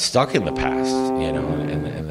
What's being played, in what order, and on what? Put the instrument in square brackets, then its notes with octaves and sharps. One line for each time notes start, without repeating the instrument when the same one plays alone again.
[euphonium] C3
[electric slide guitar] B2 D3